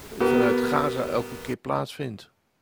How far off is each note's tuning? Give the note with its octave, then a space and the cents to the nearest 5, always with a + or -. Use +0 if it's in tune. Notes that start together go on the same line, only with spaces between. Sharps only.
B3 +0 G4 -45 A#4 +0